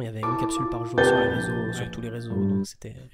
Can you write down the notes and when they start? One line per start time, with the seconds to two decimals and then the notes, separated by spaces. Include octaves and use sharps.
0.23 E4 A5 D6
0.57 F4
0.98 C3 G4 B4 A5 G6 A6
1.28 A#1
2.30 G2